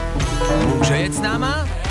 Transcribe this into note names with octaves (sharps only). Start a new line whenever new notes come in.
D2
D3
B4
D#2 D5
B4
D3
A#4
D2
D3
F#2
D3